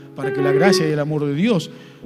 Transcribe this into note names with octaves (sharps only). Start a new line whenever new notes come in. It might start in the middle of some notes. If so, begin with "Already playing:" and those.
G4
F#4
G4
F#4